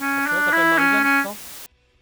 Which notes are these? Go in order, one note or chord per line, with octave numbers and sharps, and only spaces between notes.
C#4
D4
E4
C#4
C#4